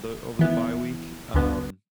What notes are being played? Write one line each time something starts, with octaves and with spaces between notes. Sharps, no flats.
E3 B3 E4
D2 D3 B3